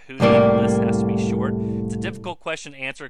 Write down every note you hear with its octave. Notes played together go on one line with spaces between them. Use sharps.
C2 A2 G3 A#3